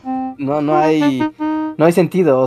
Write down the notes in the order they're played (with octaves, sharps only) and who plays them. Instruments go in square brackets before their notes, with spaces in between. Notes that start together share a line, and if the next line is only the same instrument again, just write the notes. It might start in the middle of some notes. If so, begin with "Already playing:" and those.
[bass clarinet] C4
F4
D#4
D4
D#4
D#4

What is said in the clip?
No, no hay... No hay sentido.